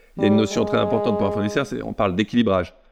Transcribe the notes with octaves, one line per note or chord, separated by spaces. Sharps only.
G3
G#3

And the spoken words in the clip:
il y a une notion très importante pour un fournisseur, c'est on parle d'équilibrage.